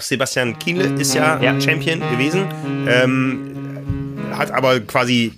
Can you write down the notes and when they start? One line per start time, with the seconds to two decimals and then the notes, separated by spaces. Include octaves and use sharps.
0.46 D#3
0.77 C#3
1.09 C3
1.39 C#3
2.00 D#3
2.32 D#3
2.62 C#3
3.24 C#3
3.55 C#3
3.86 C#3
4.17 E3 G#3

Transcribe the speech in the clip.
Sebastian Kienle ist ja, ja. Champion gewesen. Ähm, hat aber quasi